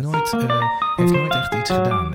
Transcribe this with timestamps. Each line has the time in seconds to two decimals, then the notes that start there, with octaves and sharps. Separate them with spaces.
0.14 A#4
0.33 A#3
0.50 D5
0.62 A#5
0.82 D#6
0.99 F3
1.14 C5
1.31 F5
1.52 G#4
1.70 F#3
1.91 D6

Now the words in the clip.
nooit, eh, heeft nooit echt iets gedaan.